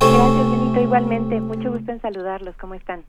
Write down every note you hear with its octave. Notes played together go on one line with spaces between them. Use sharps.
A2 C3 A3 C#4 C5 C#5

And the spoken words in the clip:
Gracias, Benito, igualmente. Mucho gusto en saludarlos. ¿Cómo están?